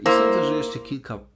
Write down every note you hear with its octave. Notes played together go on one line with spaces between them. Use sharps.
A#3 E4 C5